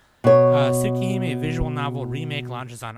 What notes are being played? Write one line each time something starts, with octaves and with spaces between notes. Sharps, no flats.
B2 C#5